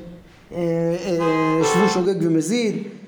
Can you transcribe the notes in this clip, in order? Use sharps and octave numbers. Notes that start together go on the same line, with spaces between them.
G#4 C5
G3 C4 F#4 A4